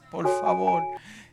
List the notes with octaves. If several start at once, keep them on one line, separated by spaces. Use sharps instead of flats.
F#4 A4 C#5 G#5
G#5
G#5